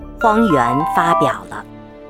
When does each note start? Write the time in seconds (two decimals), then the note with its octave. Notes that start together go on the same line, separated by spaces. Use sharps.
0.21 D5 F6
0.35 D5 E6
0.50 C6
0.66 F5 B5
0.80 G5
0.95 F5 B5
1.10 E5 D6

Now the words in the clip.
《荒原》发表了。